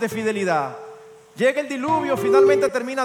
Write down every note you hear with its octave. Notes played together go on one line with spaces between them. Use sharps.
A4
F4
G4
A4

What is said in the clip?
de fidelidad. Llega el diluvio, finalmente termina